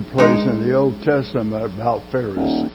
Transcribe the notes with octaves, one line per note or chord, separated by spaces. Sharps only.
G#3 D#4
D#1